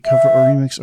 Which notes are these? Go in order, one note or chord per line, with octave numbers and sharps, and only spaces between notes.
E5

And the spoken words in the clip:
cover or remix